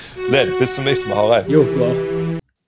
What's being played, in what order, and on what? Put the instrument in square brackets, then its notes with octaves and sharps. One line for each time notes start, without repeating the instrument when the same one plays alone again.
[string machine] F#4
[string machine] E3 [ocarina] G4